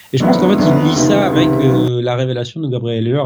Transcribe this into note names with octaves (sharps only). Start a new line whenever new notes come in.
F2 D3 F#3 B3 E4
F2 D3 F#3 B3 E4
C#2 C3 D#3
C#2 C3 D#3
D#3 F#3